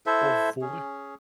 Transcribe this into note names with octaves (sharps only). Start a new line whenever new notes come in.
E4 A4 C5 E5
C#4 G#4